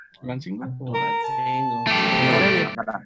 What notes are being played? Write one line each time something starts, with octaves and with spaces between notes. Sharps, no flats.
A#4
A5
A3 G4